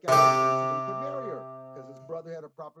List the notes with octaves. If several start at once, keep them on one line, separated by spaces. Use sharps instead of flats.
C3 G4